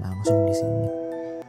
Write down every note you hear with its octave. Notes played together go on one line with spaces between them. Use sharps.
E4 B4 E5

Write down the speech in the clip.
langsung di sini.